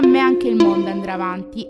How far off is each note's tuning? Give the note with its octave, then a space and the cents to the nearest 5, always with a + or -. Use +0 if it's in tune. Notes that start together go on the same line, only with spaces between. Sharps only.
F4 +30
F4 -45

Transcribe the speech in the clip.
me anche il mondo andrà avanti